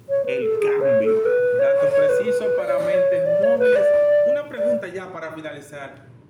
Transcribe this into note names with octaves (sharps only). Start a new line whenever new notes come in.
C#5
B4
A4
G#4
C#5
A4
B4
C#5
C#5
B4
B4
B4
D5
C#5
D5
C#5
D5
C#5
B4
D5
D5